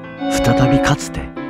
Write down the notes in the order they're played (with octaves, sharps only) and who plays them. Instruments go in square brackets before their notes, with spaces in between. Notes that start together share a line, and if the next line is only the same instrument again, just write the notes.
[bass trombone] C#4 [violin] F#5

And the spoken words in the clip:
再びかつて